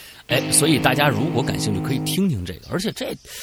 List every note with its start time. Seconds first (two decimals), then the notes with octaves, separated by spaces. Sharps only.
0.31 D#3 C4